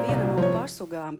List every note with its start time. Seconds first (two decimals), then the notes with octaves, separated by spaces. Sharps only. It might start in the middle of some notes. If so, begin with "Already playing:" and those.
Already playing: A#2 C5
0.09 C2
0.23 A#2
0.38 F3 C#5